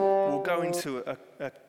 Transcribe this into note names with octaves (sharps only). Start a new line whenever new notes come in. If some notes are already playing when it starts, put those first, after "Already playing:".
Already playing: G3
F3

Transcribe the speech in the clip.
will go into a, a